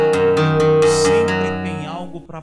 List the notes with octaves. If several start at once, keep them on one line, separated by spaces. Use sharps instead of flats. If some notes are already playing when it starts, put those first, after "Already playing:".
Already playing: D#3 F#3 C#4
F#2
D#3
D#3
F#2
F#2
F#3